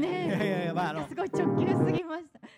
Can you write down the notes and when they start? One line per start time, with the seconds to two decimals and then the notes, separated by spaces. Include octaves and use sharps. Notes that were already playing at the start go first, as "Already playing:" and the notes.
0.09 D#3 G3
0.24 E3 G#3
0.40 D#3 G3
1.33 D#3 G3
1.45 A#2 C#3
1.57 G#2 B2
1.68 A#2 C#3
1.79 B2 D#3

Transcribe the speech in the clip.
ねえいやいやいや、まああのすごい直球すぎました。